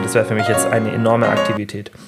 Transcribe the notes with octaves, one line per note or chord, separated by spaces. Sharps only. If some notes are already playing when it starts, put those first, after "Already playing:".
Already playing: A#2 F#3 C#4 A#4
F5
D#5
A#2 F#3 C#4 C#5
F3 G#3 C4 D#5
C#5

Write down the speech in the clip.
das wäre für mich jetzt eine enorme Aktivität,